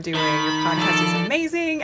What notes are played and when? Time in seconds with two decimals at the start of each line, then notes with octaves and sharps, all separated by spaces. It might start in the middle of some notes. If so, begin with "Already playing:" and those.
0.14 D#3 B5
0.78 F3 A4 D5 E6